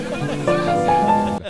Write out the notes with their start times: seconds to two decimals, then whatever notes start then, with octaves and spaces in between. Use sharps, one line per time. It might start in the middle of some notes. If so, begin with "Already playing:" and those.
Already playing: G#3 B3
0.20 D3
0.47 F3 D5
0.68 F5
0.75 B3
0.88 G#5
1.02 G#3
1.08 A5